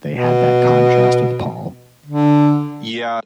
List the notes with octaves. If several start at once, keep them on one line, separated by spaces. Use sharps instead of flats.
B2
D3